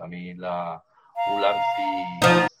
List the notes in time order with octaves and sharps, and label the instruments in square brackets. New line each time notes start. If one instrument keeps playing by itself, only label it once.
[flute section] F5 A#5
[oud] F3 D#4 [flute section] C5 F#5 A#5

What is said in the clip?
A mí la Ulanzi